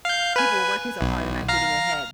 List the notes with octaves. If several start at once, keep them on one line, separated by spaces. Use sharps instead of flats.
F5 G6
B4 G#5
B1
F5 A#5 F6